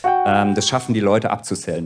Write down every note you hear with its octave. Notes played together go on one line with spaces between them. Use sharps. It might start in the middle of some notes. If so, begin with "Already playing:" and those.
F#4 F#5 G5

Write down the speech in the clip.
ähm, das schaffen die Leute abzusellen.